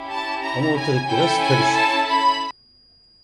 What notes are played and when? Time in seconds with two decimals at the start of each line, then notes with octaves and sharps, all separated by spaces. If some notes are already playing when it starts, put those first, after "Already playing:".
Already playing: C#4 E4 G4
0.09 A5
0.42 A#5
0.75 G#5
1.08 C#4 E4 A4 G5
1.41 G#5
1.74 A5
2.07 B5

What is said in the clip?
Ama ortalık biraz karışık.